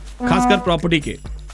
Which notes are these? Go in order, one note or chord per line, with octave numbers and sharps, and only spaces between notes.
B3